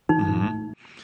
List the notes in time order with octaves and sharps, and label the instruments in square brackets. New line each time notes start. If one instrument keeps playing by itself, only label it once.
[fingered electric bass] E3 [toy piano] D#4
[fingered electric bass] A2
A3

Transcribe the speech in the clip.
Mhm.